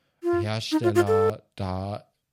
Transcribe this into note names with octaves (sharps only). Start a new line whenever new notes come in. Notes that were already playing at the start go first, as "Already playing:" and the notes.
F4
D#4
F4
F4
A4